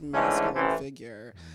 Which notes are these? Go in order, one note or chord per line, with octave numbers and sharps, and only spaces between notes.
G#2 D3 E3 G#3 A3 C#4
A1 E3 C#4 E4 A4 C5